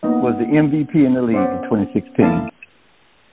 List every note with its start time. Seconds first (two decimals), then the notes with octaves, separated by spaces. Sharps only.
0.03 A#3 B3 D#4 D#5
1.32 B3 C#4 C5 D5 E5 F#5
2.19 A3 A#3 E4 D5 F5 A5